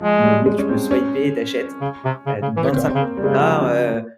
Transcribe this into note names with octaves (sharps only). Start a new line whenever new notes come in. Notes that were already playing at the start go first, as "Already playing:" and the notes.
F3 G#3
G3
G#3
C#4
C4
C#4
C#3
C3
C#3
C#3
E3
C4
C4
C#3
A#3
C#3 G3
G#3
G3
F3
C#3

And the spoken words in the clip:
mobile. Tu peux swiper et t'achètes. donc 25 ans euh,